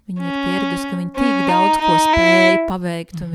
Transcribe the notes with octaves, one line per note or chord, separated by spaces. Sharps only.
C#4
C#4
D#4
D#4
E4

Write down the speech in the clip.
Viņa ir pieradusi, ka viņa tik daudz ko spēja paveikt, un mm -hmm.